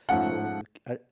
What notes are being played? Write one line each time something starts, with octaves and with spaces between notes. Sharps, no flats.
G#2 F3 A3 C#4 F#5